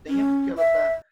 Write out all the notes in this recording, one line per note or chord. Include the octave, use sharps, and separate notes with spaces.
C#4
E5